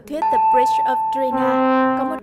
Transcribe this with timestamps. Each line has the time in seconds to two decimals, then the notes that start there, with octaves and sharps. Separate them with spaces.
0.22 A5
1.33 C4